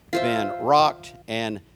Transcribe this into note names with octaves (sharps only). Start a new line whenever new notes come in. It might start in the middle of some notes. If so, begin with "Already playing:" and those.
F4 C5 E5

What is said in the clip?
been rocked and